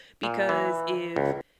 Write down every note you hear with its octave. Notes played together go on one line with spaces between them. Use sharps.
A#2
E3
C#2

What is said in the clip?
because if